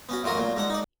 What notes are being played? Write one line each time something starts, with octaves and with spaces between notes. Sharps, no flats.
B3 C#4 F#4
A1 F4 F#4 A#4 A#5
A#2 F#3
G#2 D4 F#5
D#4 D5